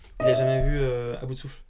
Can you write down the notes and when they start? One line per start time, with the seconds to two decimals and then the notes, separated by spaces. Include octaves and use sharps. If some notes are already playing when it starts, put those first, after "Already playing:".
0.20 D#5
0.26 C#5
0.32 E5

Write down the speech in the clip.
il a jamais vu euh, à bout de souffle.